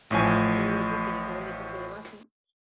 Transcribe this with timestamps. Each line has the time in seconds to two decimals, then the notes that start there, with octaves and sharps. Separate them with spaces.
0.10 A1 A2 F3 G#5